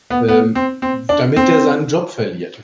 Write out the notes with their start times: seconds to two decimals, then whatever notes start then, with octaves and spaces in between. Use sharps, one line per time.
0.10 B3
0.28 B3
0.55 C4
0.82 C4
1.09 D4
1.36 C4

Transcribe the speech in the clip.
ähm, damit der seinen Job verliert.